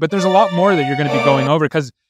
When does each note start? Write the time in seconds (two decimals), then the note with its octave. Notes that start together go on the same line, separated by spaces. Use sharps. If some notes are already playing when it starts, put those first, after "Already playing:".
0.14 D5 A#5 A6
0.63 F#5
1.05 A3 A#3 C#5 D5 D6 D7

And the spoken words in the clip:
But there's a lot more that you're going to be going over because